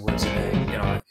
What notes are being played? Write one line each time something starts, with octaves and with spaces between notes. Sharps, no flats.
A#1
C2 A#2
F#1
C3 F3 F#3 G#3
C#2
G1 G2 B2